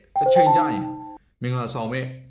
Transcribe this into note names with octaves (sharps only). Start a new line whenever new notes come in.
G5
C5
G5
A5
D#4